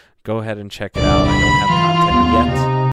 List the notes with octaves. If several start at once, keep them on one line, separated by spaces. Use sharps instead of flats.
D#1 C2 D3 D5
B5
E3 F4
D#2 A3 B3
C3 D#4